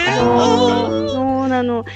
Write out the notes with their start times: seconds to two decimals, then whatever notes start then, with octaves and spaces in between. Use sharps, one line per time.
0.06 C3 G#5 A#5
0.19 A#2
0.45 G2
0.68 A4
0.87 A2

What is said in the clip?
そうそうなの。